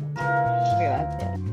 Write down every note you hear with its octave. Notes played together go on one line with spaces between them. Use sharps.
E3 F3 A#4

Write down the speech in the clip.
mucho. Gracias.